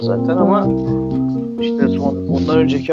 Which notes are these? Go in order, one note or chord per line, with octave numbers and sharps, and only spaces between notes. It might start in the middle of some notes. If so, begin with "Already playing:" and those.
Already playing: A#2
C4
G3
C2
C2
C3
A#3
A#3
F#2
F#2
F2
C3